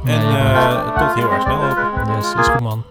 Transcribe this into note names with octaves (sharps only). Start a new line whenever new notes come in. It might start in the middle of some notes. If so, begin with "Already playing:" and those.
D4
A3
F4
A3 G5
D4
G5
A3
F#5
F4
G#3 F5
C4 D#5
G#3 D5
F4 C5
G#3 B4
C4 B4
G#3
F4
A#3 G#4